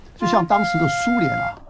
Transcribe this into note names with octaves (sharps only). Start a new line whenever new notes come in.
F4
F5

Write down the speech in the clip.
就像当时的苏联啊。